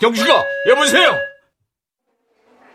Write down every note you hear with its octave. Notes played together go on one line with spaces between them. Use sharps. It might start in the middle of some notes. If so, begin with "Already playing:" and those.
C#5